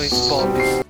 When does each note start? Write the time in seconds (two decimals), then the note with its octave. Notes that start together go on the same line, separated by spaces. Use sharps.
0.12 B2
0.39 G3 C4
0.60 C7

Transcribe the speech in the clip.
versões pops.